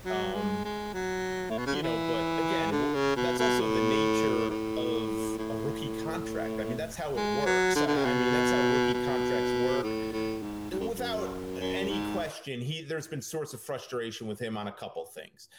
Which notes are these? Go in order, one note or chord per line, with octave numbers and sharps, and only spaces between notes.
F#3
G#3
G#3
F#3
A2
B2
C#3
D3
E3
D3
C#3
B2
B2
A2
A2
A2
G#3
F#3
D3
D3
C#3
B2
B2
A2
A2
G#2
G#2
F#2
F#2
F#2
G#2